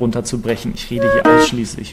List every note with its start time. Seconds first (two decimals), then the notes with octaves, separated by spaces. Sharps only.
0.97 C#5
1.25 D#4 A#4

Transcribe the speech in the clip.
runterzubrechen. Ich rede hier ausschließlich